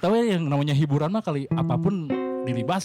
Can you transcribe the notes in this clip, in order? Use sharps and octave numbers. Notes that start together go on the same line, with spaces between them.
E3
C4 F#4 C5